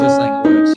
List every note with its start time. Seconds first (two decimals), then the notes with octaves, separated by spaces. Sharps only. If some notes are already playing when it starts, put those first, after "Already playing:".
Already playing: C#4
0.45 D#4